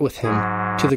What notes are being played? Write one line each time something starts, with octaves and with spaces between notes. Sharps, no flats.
G#2 F#3 G#4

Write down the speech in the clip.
with him to the